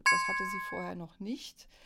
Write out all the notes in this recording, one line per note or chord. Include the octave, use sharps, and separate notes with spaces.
C6 G#6 C#7